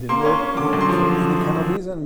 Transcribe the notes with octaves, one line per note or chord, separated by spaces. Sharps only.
A#3 C6
C#4
C#4
D3 D6
F#2
C6
F3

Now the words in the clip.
Didn't work for any kind of reason,